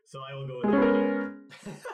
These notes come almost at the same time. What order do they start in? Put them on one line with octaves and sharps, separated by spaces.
G#3 G#4 C#4 B3 A#4